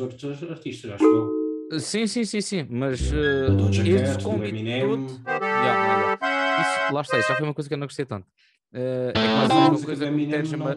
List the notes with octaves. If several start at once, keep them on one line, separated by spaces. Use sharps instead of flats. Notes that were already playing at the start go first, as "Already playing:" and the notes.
D#4 F#4 A4
C2
G#6
G2
D#3 B3 G4 C5
G3 G4 A4
C#4 E5 F#5 C6 G6
C5 D#5
A2 A3
E4 C5 G5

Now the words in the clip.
outros artistas, acho eu. Sim, sim, sim, sim, mas da, uh, Doja Cat, do Eminem. Todo, yeah, yeah, yeah. Isso, lá está, isso já foi uma coisa que eu não gostei tanto. Uh, é quase mas a mesma a coisa que Eminem não uma...